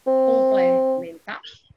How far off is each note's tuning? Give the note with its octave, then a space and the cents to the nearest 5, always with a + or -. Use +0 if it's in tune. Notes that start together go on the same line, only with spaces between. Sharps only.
C4 +10